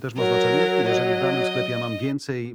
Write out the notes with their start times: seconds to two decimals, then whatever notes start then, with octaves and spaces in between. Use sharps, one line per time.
0.17 F#3 A#4
0.89 D#5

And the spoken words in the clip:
też ma znaczenie? Jeżeli w danym sklepie ja mam więcej